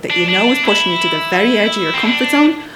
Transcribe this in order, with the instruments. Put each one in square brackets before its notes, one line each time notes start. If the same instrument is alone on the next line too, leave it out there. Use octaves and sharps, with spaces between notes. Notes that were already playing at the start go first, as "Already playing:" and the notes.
[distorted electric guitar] D4
D4
E4
C4
D4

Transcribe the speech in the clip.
that you know is pushing you to the very edge of your comfort zone,